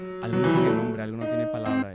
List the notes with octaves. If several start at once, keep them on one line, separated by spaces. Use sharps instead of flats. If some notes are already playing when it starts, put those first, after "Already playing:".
Already playing: F#3
F#3
E3
G3
F#3
A3
D#4
C4